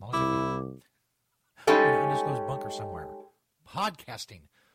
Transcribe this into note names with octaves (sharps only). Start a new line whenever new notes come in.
C2 E4 D6
G3 G#3 C#4 D#4 G4 A4